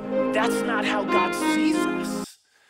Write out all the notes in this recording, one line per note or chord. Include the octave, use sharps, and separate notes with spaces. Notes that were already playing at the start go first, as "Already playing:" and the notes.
Already playing: D#3 G#3 C4
C5
A#4
F4
D#4
F3 G#3 C4 F4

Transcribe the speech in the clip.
That's not how God sees us.